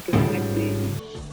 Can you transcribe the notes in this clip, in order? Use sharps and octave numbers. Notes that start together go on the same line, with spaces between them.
G#2 C#3 F3 G3